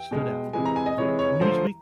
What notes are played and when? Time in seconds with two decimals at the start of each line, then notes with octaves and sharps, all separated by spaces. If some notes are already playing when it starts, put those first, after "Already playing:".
Already playing: G5
0.11 B2 G#3
0.53 C3 E3 G#3 G#5
0.65 A#5
0.76 G#5
0.86 D#5
0.97 C3 E3 G#3 C#5
1.19 C#5
1.41 D3 F3 A3 C5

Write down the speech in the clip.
stood out Newsweek